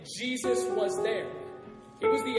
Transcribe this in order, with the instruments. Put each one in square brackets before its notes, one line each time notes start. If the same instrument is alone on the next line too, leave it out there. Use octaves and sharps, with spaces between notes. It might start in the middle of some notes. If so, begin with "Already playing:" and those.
[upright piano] F#4
G4
G#4
A4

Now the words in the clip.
Jesus was there. He was the